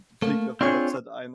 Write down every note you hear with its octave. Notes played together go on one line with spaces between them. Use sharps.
A3 A#3
C4 D4 F4 G#4 C#5